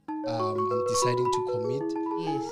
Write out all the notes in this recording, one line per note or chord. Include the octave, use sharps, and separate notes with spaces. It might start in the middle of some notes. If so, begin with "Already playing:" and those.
D#4 A5
C#5
F#4 C#6
F#4 C#6
B4
B4
C#6
F#4 B5
F#4
B5
F#4 A5
B4
G#4
E4
E4 A5
B5
G#4 A5
E4 G#5